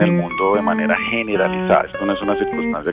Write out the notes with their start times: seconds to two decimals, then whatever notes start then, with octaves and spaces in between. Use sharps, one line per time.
0.01 F3
0.31 C#6
0.54 A3
0.96 D6
1.35 F#3
1.94 C#5
2.22 G4
2.53 A#3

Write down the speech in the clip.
el mundo de manera generalizada, esto no es una circunstancia